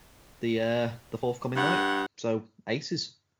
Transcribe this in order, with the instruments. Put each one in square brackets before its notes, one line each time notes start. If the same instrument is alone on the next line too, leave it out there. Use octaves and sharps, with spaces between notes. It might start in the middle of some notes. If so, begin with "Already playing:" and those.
[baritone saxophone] G2 [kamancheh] F#5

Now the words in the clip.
the uh, the forthcoming night. So aces.